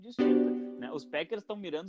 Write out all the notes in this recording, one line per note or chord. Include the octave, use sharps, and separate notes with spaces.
B3 D4 F#4 G4 C5 D5